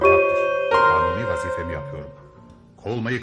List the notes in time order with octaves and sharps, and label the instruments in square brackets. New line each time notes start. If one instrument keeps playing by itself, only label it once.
[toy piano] F4 G4 D#5 [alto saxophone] C5 [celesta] C#5 D#7
[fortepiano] A#4 C6